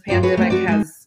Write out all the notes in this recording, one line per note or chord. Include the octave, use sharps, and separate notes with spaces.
F#2 F4 D5 G5
F#4 G#4 B4 C#5
A3 C4
F#4 D5
G#3 D#4